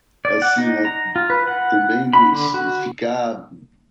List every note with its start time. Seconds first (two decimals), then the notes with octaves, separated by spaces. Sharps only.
0.25 D5
0.42 F#5
0.58 D#4
0.85 A#5
1.16 F4
1.30 B4
1.47 F#5
2.13 B5
2.32 D3
2.54 F#4